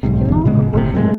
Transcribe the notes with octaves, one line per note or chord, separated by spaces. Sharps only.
B1 G#2 C3
G1 E2
A#2 C#3 G#3 B3
F#1
G1 A2 C3
F#2 C3 G3 G#3